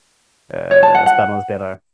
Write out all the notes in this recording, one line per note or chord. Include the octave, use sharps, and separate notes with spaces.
C#5
A5
F#5
F#5